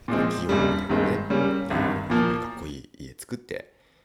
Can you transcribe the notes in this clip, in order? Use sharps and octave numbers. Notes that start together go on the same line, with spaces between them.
A#2 F3 G#3 C4
F1 D#2 C#3 G3
G2 D#3 G#3 C4
C#3 G3 A#3 C#4
G#1 G2 D#3
A#2 F3 A#3